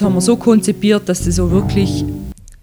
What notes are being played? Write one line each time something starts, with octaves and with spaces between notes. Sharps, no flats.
C3 F#3
F1
B1 G2 D3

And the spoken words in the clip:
haben wir so konzipiert, dass das so wirklich